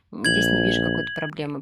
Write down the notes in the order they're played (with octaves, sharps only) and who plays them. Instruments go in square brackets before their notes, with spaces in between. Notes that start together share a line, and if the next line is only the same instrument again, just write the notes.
[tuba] A#1 [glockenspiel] G#6 F#7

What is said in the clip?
Здесь не вижу какой-то проблемы.